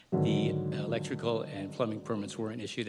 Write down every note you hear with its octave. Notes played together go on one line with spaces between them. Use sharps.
G#2 D3 D#3 F#3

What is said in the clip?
The electrical and plumbing permits weren't issued